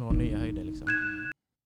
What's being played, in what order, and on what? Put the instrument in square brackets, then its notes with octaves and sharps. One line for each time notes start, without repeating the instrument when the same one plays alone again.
[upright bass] D#4
[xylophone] F#6 G#6 E7